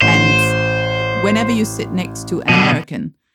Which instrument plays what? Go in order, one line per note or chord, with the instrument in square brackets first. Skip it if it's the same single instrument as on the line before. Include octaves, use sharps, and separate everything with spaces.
[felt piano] A1 [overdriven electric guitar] C5
[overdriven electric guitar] B2 D3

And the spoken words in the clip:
And whenever you sit next to an American,